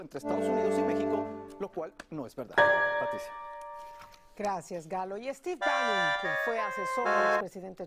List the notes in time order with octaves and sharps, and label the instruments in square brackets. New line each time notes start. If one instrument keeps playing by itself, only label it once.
[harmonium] G2 A3 D4
[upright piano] D5 A#5 G#6
[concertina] D5 F5 G5 B5 D6
C#5 D#5
C5
G#3 F#4 A4 C5 F5 G#5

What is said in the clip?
entre Estados Unidos y México, lo cual no es verdad. Patricia. Gracias, Galo. Y Steve Bannon, quien fue asesor del expresidente